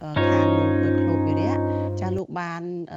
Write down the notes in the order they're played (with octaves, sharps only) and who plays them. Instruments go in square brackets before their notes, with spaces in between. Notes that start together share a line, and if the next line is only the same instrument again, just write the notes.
[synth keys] G2 F4 C5 [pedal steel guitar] C#4 D#4 C#5